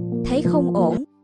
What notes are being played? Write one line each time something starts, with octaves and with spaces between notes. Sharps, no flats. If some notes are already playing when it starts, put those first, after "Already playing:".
Already playing: A#2 F3
A#3
F3
A#3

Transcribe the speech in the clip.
thấy không ổn,